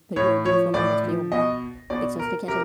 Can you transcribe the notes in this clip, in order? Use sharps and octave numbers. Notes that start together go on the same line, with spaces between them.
A2 C#5
F3 C#5
A2 D5
F3
B2 D#5
B2 D5
A#4
C3 A#4